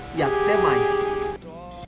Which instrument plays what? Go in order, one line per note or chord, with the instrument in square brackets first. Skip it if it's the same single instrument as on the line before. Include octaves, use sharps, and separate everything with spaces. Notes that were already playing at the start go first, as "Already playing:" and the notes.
[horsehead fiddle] G4 G#4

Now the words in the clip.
e até mais.